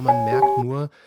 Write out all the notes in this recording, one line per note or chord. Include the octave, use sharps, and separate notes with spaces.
C#5 G#5
G4
G#5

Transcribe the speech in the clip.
Man merkt nur,